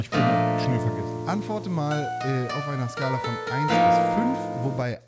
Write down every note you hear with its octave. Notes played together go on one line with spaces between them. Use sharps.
A#2 F3 A3 D4 D#5
F#5
D#5
D5
A#4 B4
A4
A#4
A2 F3 A#3 D#4 B4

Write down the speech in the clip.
ich bin noch schnell vergesslich. antworte mal äh, auf einer Skala von 1 bis 5, wobei